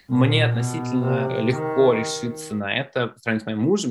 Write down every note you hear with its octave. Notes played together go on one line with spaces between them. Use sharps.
A#2
B2
C3
D#3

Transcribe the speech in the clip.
Мне относительно легко решиться на это по сравнению с моим мужем.